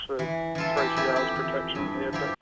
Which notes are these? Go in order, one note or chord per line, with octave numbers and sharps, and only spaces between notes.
E3
E3 F4 A4
E4 G4
F2 E4 G4
E4 G4
E3
G2
F3 E4 G4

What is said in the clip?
for 3CR's protection here, but